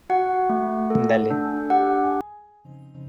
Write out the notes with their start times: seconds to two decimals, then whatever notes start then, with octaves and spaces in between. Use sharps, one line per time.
0.10 F#4 F#5
0.49 A3
0.90 A4
1.30 D4
1.70 G4 F#5